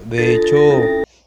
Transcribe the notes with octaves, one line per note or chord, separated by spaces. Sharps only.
D4 F4 A4 A6
A#6
A6
A#6
C#4 E4 A4 A6
A#6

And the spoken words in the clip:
De hecho,